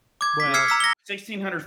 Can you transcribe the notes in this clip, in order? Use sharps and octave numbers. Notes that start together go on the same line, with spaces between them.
D6 G#6
B6
E6 F6 G#6 C7 C#7
A#5 E6 B6
A#6 G7